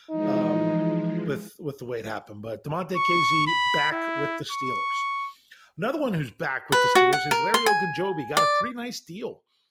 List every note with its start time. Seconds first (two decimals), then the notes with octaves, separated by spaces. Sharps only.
0.11 E3 F3 G#3 D#4
2.96 C#6
3.47 B5
3.92 E4
4.52 C#6
6.72 B4
6.95 F#4
7.13 F#5
7.31 A#4
7.54 C6
7.66 G#5
8.37 D5